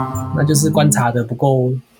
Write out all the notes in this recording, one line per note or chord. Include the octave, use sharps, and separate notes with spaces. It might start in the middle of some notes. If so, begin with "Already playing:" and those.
Already playing: C3
G2
D#3
G#3
G#3